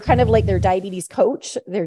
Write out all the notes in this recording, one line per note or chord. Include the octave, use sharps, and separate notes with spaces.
E2 A2 D#3 F3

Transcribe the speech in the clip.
kind of like their diabetes coach their mm-hmm.